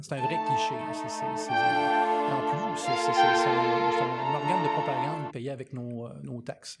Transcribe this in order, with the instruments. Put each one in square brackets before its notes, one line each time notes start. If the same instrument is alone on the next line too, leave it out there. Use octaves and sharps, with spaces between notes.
[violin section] A3 D#4 A4 A5
A3 D4 F4 A4 G5
A#3 F4 A4 F5
G5
A5
A3 D4 F4 A4 A#5